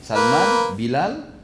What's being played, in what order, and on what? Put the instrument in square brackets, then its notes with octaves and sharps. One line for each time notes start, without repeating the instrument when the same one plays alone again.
[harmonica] A#3 B4